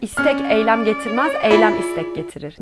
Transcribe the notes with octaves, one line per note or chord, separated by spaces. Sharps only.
C#4 C5 D5 F6
E4 F4 G#4 G#5